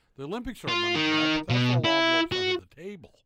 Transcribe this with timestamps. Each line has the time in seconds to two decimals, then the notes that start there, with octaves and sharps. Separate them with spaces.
0.69 F4
0.96 D#3
1.50 B2
1.84 E4
2.32 F#4